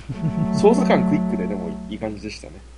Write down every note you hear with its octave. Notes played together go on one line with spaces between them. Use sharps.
F#3 A3